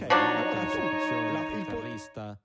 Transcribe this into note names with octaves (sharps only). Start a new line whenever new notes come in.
F3 F#3 D4 D#4 C#5